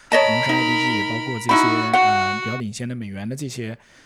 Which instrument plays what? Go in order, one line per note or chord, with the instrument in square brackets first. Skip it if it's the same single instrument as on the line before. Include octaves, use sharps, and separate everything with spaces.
[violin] A#4 B5 [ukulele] C#5 D#5 A5
[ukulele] D#4
[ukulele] D#4 E4 B5 [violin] F#4
[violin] F#4 [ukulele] F#5